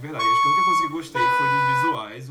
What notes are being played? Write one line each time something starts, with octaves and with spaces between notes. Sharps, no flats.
C#6
B4